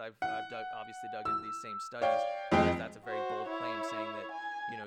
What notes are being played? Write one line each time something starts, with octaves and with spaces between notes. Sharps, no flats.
F#5
E6
C#5 D5 F5 G5
F2 G#3 G5
F#4 C5
E4 C#5
G#5